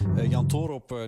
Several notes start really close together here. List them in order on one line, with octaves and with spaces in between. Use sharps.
G2 F#3 E3 C#3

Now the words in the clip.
Eh, Jan Torop,